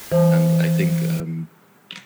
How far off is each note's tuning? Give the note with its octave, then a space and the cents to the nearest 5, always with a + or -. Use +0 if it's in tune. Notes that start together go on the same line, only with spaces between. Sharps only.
E3 +0 C5 +0